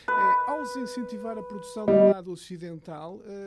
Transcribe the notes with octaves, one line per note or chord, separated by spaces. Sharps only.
B4
G3 D#5